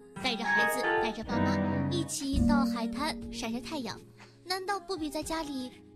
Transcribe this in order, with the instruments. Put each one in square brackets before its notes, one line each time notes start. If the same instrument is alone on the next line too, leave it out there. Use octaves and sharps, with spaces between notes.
[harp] G3
G#5 A#5 G#6 C#7
F#4 G#4 A#4 D#5
F4 G4 A4 F#5 A5
[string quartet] F#2 D#3 G3 B3 D#4 E4
C#3
[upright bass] G3 A#3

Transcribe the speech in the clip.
带着孩子，带着爸妈一起到海滩晒晒太阳，难道不比在家里